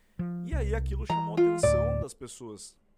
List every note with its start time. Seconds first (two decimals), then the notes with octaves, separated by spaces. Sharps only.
0.19 F3
0.52 C2
1.10 E3 A#5
1.37 F4
1.63 D2 A2 D5